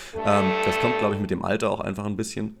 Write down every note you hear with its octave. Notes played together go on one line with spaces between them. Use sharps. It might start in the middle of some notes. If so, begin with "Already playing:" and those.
G2 A3 A4